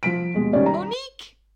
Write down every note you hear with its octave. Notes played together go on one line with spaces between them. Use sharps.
F3 B6 D7
D#2 B2 G#3
D#3 G3 C#4 D5
A#5